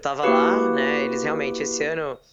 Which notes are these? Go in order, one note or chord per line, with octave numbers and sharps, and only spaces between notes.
A#3 E4 F#4 G4 B4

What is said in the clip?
tava lá, né? Eles realmente, esse ano,